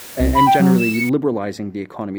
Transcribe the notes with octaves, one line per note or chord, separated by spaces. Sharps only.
C2
B5
G5
F#3
E7
C#7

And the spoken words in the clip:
and, and generally liberalizing the economy.